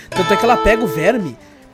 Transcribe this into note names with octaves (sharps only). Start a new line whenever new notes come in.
E4 A4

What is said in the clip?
Tanto é que ela pega o verme